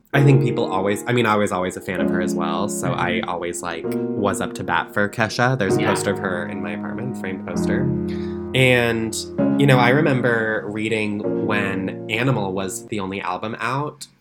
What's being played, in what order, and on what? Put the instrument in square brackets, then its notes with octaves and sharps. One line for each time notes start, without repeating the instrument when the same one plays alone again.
[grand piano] D#3 A#3 F4 G#4
F3 G#3 C#4
B2 A#3 F4
G#2 D#3 G#3 D#4 F#4
F2 F3 G#3 D#4
C#3 G#3 C#4
A#2 F3 A#3 C#4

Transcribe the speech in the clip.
I think people always, I mean, I was always a fan of her as well. So I Mhm. always like was up to bat for Kesha. There's a Yeah. poster of her in my apartment, framed poster. And, you know, I remember reading when Animal was the only album out.